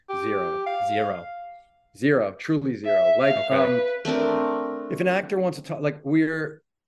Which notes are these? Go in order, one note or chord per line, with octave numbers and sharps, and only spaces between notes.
G4
F5
E5
F5
B4
A3 C4 D4 A#4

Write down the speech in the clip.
Zero. Zero. Zero, truly zero. Like, Okay. um, if an actor wants to talk, like we're,